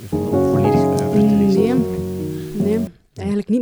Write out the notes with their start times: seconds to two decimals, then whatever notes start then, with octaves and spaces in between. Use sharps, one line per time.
0.12 F#1 D#4 G#4
0.32 C#3 C#4 F#4
0.53 C#3
0.64 D#4 G#4
0.74 F#2
0.94 C#3
1.15 C#3
1.36 C#3
1.56 F#2 F#4 A#4
1.77 F#2
1.97 F#1
2.19 D#3
2.40 D#3
2.60 F#2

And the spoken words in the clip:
van, om volledig oeuvre te lezen. Nee. Nee, eigenlijk niet.